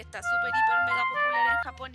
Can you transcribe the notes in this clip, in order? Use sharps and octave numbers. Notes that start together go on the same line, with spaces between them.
F5
A5
F5
C6
D5
A#5
F5